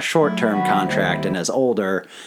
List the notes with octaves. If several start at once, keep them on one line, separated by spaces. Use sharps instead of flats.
F#3 A3 E4
D#3 F#3 B3 F#4 B4
D#2 D#3 G3 C4 E4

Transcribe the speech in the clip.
short-term contract and is older